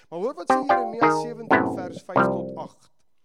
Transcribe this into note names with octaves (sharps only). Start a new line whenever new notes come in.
C4 G4 C5
F4 G4 D5 G5
D#3 D#4 G#4 A#4
F#2 A2 C3 B3 E4
C2 F3 G3